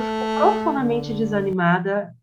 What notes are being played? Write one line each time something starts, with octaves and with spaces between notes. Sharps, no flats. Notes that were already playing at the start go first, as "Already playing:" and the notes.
Already playing: A3
D3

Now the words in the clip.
fico profundamente desanimada